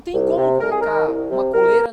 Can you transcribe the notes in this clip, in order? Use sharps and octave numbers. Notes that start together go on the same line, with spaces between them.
C2
C3
C2 A#4
G#4
D#3 A#4
C2
C3
C2 A#4